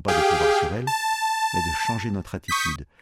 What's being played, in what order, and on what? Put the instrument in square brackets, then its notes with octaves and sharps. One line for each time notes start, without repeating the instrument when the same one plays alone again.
[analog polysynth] G4 G#4 F5 G5
A5
C#6 D#6 G6 B6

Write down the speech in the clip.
pas de pouvoir sur elles, mais de changer notre attitude,